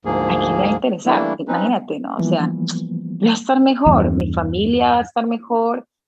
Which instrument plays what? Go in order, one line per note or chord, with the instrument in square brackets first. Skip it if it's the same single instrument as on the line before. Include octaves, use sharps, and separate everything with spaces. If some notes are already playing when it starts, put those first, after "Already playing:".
[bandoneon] D2 G#2 F3 A#3 G#4
E3 G3 A3 A#3 D4 E4
C4 C#4 D#4 B4
[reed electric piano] E3 F3 G3 A#3 B3
[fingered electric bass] E2 G2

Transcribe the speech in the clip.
¿a quién me va a interesar? Imagínate, ¿no? O sea, voy a estar mejor, mi familia va a estar mejor,